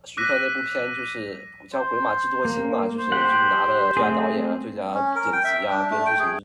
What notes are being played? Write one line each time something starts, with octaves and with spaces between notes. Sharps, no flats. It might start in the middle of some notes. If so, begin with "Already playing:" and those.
D6 E6 F#6 A#6 B6 D#7
C5
A#3
C5
G4 C5 F#5
A3 C4 G#4
C#4
A#4
G5
E5
D4
A3
G5
G#4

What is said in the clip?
徐克那部片就是叫《鬼马智多星》嘛，就是就是拿了最佳导演啊、最佳剪辑啊、编剧什么的。